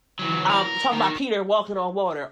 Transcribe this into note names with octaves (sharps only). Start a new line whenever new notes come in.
E3 F#3
A#4
D#3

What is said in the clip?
um, talking about Peter walking on water.